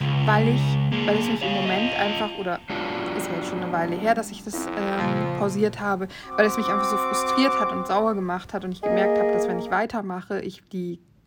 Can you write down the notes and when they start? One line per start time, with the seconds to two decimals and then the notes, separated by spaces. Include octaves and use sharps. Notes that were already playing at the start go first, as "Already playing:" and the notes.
0.01 C#2
0.92 A#3 G#4
1.42 C#5 F5
1.66 F4 D#5
2.70 F#3 G#3 B3 D4 F4 G4
4.54 F2 C4 E4
4.98 A#2 C#3 F3 A#3
6.24 C4 F#4 D6
8.83 A#3 G#4 D#5